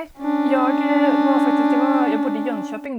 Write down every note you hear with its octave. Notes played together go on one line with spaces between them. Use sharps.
C#4 D4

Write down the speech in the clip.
annat? jag eh, var faktiskt, det var, jag bodde i Jönköping